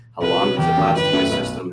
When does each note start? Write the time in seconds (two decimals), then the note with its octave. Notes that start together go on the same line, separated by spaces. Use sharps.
0.22 C2 B4
0.40 C3 F#3
0.58 E2 G4
0.77 D#3 F#3 A3
0.95 G1 B4
1.13 F#2 F#3 A3
1.31 B1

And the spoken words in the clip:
How long does it last in my system?